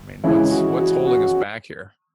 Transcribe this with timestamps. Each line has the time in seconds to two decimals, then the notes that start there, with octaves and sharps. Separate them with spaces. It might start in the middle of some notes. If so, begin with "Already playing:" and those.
0.24 C#3 E3 G#3 E4
0.51 F#4
0.79 F#4
1.07 F#4